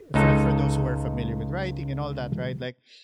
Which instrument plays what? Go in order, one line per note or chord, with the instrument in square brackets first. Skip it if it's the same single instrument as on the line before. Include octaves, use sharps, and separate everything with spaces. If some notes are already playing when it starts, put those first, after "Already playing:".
[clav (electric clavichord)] C#2 G#3 D#4 A4